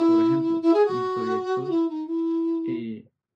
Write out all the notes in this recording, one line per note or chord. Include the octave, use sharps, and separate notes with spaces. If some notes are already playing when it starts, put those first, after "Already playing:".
Already playing: E4
E4
G#4
F#4
E4
D#4
E4